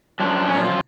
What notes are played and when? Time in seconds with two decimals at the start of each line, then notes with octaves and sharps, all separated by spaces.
0.20 F#2 F3 D4
0.47 C#4
0.55 D4
0.64 F4